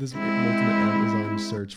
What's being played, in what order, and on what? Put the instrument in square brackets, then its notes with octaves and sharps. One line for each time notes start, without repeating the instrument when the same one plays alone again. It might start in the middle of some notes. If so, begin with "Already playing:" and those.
[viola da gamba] G#3 C4 E4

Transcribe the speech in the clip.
this ultimate Amazon search